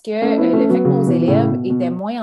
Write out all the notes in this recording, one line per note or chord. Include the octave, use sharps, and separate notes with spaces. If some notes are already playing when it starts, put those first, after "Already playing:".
A3 C#4
B3 E4
A3 C#4
F#3 B3
C#3 F#3
B2 E3
A2 C#3
B2
B2